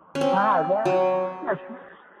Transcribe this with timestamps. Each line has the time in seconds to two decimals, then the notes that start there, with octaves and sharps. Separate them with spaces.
0.15 C#4
0.21 C4
0.85 F#3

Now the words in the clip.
فهذا يشمل